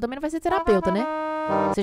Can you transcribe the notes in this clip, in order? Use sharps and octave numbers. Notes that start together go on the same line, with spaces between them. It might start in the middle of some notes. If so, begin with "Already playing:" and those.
E4
F4
E4
D#4
G2 D#3 G3